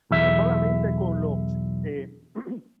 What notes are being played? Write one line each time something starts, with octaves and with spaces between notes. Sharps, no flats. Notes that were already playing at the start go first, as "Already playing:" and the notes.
B1 E2 E5